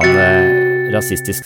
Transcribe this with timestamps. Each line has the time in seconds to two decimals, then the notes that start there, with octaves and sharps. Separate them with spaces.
0.01 C3 F#4 E5 A6 C#7